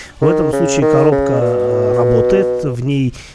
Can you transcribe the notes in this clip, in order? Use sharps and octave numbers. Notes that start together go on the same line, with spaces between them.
D#3
C#3
D#3
C#3
B2